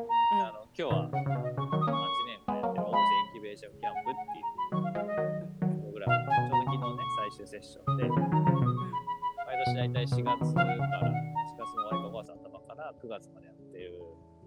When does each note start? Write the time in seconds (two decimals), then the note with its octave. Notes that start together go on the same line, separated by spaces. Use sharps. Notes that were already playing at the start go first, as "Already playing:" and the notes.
Already playing: A#3
0.09 A#5
0.90 B2 D#3
1.13 C#3 F#5
1.26 C#3 F5
1.35 B2
1.43 D#5
1.57 C#3 C#6
1.70 C#6
1.72 D#3 F#3
1.81 D#6
1.87 A#3 C#4 C#6
2.48 G#3 B3
2.63 F#3 A#3
2.78 F3 G#3
2.93 F3 G#3 B5
3.83 G#5
3.94 F#5
4.05 A#5
4.16 F#5
4.27 G#5
4.42 A#5
4.58 B5
4.72 D#3 F#3 C#6
4.83 F5
4.95 F3 G#3 F5
5.06 D#5
5.18 D#3 F#3
5.62 D#3 F#3
6.07 B2 D#3 F5
6.27 C#3 G#5
6.37 B2
6.52 B2 A#5
6.67 C#3 C#6
6.82 B2 C#6
6.97 C#6
7.87 C#3 D#6
8.02 B2 D#3
8.09 B5
8.17 C#3 F3 G#5
8.32 D#3 F#3 A#5
8.44 A#5
8.47 C#3 F3
8.54 C#6
8.62 B2 D#6
8.76 C#6
8.92 B5
9.07 B5
9.21 B5
9.37 F5
9.51 F#5
9.67 B2
9.81 B2
9.96 C#3
10.12 B2
10.26 C#3 B5
10.41 B2 D#3
10.56 C#3 F3 F5
10.67 F#5
10.79 C#3 F5
10.90 F5
11.01 B2 D#3 F5
11.12 F#5
11.35 A#5
11.61 C#6
11.77 D#6
11.91 C#3 F3 C#6